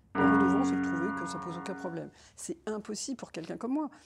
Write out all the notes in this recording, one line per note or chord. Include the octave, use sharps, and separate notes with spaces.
F#2 C#3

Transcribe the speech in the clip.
la redevance et de trouver que ça pose aucun problème. C'est impossible pour quelqu'un comme moi.